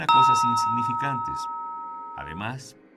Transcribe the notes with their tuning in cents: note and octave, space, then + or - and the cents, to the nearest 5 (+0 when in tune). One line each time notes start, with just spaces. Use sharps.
A#5 +0 E6 -40